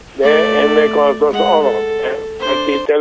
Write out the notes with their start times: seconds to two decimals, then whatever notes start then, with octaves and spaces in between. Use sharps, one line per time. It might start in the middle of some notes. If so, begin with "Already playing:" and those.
0.22 A3 D5
1.31 G#3 F#5
1.63 A4
2.40 D4 C5